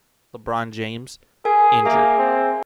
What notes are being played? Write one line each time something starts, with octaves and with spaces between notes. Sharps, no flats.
G#4 A#4 G#5
A#3 G#4 E5 G#5
C4